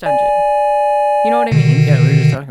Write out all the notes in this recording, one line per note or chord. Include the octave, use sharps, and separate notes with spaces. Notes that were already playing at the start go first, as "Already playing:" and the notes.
D5 G#5
B2 D3 D#3